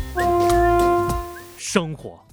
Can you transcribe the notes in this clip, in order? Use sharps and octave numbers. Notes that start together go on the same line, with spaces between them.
F4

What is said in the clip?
生活。